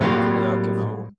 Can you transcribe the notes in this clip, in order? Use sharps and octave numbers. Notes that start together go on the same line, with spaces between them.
A2 F#3 G3 A#3 C4 F4